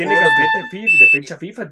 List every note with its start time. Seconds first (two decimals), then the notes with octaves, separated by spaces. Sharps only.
0.06 A5
0.87 E7